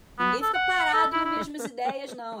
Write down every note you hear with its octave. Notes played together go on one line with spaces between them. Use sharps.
B3
A4
F#5
A4
E4
E4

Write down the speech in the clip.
Ninguém fica parado nas mesmas ideias, não.